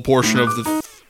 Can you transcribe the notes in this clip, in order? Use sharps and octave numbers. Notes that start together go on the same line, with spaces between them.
A2
F#6
D6
D#4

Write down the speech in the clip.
portion of the,